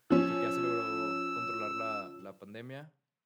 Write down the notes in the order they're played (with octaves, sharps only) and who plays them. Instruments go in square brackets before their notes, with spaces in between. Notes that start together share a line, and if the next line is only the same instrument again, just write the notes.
[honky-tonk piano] F3 C#4 [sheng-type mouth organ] E6